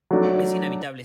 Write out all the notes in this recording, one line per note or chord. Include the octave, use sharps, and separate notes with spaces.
F#3 A3 D4